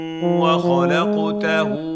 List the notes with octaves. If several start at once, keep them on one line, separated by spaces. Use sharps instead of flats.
F3
F3
G#3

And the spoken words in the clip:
وخلقته